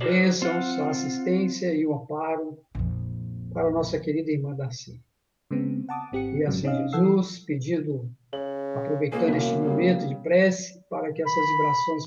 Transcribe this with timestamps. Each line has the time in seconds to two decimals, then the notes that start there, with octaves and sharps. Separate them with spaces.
0.01 F#4 C5 D5
0.42 C4 F4 F#5
2.75 A#1 F2
5.51 C#3 G#3 B3 C4
5.89 F#5 A5 D6 D#6
6.12 G#1 C4 G4 F#5 C#7
6.47 G#1 G#2 C#3 F#3
6.64 C4 C#4 D#4 D#5 F5
6.92 E3 F3 A4 F#5 E6 C7
8.33 C#3 F#7
9.12 C#2 A#3 G#4
9.28 C2 F#2 B3 F5
9.67 C#3 G3
11.27 B5